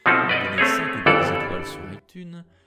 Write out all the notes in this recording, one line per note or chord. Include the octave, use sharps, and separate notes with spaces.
B2 F3 C4 D#4 E4 A4
B4 D5 D#5
A3 C4 G#4 C#5
G1 F2 E3 A4 D5